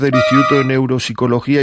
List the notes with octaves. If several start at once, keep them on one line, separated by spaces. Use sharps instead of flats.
D#5 D6 D#6 F6 B6